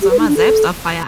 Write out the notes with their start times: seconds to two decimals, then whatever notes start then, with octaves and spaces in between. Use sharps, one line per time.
0.02 G4
0.10 B4
0.19 D#4
0.28 D4
0.37 A4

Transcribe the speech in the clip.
Sommer selbst auf Fire